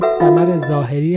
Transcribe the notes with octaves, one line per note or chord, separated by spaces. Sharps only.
F#4 A4 B4 E5 F#5
D#4 F4 F5
B4
D#5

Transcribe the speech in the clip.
ثمر ظاهری